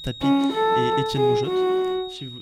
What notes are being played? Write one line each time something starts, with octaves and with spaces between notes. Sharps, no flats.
C#4
A4
G#4
F#4